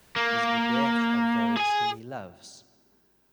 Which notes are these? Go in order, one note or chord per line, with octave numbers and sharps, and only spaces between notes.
A#3
G#4 G#5